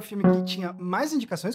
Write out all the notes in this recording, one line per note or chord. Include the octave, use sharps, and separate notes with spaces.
F#3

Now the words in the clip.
filme que tinha mais indicações,